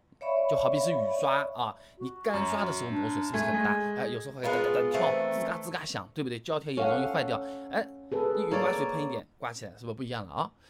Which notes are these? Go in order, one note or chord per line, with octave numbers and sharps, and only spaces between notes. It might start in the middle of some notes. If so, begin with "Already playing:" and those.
C#5 D5 E5 F5 B5 C#6
F#4
F#2
D4
A3 G#5
G#3
G#3 B3 F4 A#4
D#3 E3 A3 C4
C#4 A4 F5 F#5
G#4 A4 B4
A#3 C#5 D5